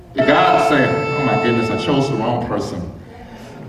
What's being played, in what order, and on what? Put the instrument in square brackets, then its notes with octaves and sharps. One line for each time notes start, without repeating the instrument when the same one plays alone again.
[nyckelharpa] A4 [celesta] E5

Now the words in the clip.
God said, oh my goodness, I chose the wrong person.